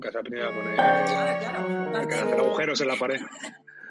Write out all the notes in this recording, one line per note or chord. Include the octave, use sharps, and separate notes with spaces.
F3 G#3 C#5
C#3 D5 G5
F#3 F#5
D#3 A#4
G#3